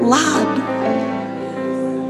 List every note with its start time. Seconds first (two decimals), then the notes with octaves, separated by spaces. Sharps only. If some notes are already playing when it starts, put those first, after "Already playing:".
0.15 F#6
0.33 C#4 D#4 A4 A5 D6
0.81 A3 C#4 G4